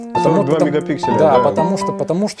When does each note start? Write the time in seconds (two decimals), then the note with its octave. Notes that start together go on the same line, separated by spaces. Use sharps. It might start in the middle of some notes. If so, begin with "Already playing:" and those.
Already playing: A#3
0.15 F3 A5
0.63 F3
1.03 A5
1.10 G3 A#5
1.35 B5
1.57 G3 A#5
1.81 B5